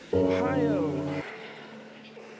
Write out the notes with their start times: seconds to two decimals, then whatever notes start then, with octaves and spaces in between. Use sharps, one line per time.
0.13 F#2 A#4
0.44 D3
0.74 D3